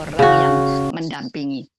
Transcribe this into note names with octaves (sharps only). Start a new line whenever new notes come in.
C#3 F#4